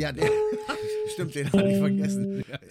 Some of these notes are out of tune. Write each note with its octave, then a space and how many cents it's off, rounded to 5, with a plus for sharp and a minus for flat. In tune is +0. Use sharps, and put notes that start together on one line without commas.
G#4 +45
G3 +5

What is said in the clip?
Ja, der, stimmt, den hatte ich vergessen. ja.